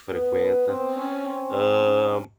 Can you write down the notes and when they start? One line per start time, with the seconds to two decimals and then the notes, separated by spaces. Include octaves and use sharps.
0.13 B3
0.69 C4
0.97 C#4
1.25 C4
1.81 C#4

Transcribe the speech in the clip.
frequenta. Ah,